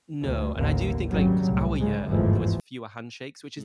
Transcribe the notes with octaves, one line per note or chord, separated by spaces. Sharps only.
D2
A1 D#2 D3 A#3
G#1 G2 C#3 F#3 G3
C2 A2
G#2 C#3 G#3
G1 E2 G#2 E3 F3 A3